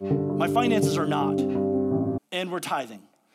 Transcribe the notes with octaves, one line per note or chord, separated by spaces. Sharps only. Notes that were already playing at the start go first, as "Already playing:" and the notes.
Already playing: G2
D3
G2
G2
G2
D3
G2
G2
C4
G2
C4
A1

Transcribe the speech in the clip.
My finances are not, and we're tithing.